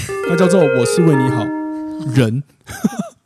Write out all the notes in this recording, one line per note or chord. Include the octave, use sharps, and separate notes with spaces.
G4
A#4
C5
A#4
G#4
G4
D#4
D#4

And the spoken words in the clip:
她叫做我是为你好人。